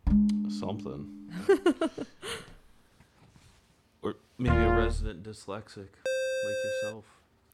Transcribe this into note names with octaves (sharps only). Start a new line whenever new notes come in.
G#3 D4
D#1 A#2 F4
C5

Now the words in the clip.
Something. or maybe a resident dyslexic like yourself.